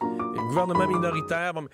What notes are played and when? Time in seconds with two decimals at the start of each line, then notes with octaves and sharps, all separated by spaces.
0.01 A#2 F#3 A#3 D4 F4 A#5
0.19 D6
0.38 B5
0.56 A#5
0.75 F#2 D#3 G#3 B5
0.94 D6
1.12 D#6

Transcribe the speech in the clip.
gouvernement minoritaire.